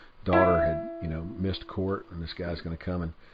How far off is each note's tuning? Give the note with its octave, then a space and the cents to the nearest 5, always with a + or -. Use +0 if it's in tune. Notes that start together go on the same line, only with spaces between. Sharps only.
E4 +20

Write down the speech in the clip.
daughter had you know missed court, and this guy's going to come and